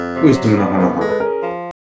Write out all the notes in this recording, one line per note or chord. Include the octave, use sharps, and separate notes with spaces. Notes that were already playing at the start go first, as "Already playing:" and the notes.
Already playing: F2
C3
F#3
B3
C#3 A#4 C5
G#3 A4 B4
A4 B4
C#4 G#4 A#4
F3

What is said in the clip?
为什么的话呢？哈，